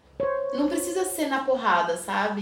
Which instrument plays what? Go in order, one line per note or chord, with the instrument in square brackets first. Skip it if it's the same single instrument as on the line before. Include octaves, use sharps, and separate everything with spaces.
[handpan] C5 C#5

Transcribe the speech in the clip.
não precisa ser na porrada, sabe?